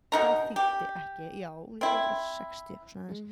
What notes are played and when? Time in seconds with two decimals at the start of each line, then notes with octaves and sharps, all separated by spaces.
0.12 B2 D#4 A#5
0.56 G4
1.81 C4 E4